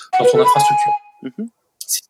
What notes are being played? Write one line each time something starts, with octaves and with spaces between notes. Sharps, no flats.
F#5
B4
A4
B5
G#5